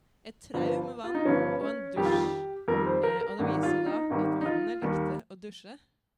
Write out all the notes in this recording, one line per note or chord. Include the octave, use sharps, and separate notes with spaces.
G1 G2 F3
F4
D#4
G1 G2 F3 C#4
C#4
F2 D#3 G3 G4
F4
G4
F2 D#3 G3 A#4
C5
A#4
A#4
G#1 G#2 D#3 G3
F4
D#4
G#1 G#2 D#3 G3
D#4
F4
D#2 D#3 G3